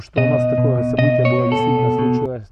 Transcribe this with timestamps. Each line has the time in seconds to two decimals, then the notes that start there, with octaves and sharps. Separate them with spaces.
0.17 B2 D#5
0.38 B2
0.58 B2
0.78 B2
0.98 B2 D#5
1.18 B2
1.25 C#5
1.38 B2
1.52 A4
1.59 B2
1.79 B2
1.99 B2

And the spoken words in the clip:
что у нас такое событие было действительно случилось